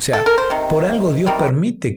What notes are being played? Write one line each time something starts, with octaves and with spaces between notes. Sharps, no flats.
A4
A#4
C5
C3 D#3
C3 D#3 G3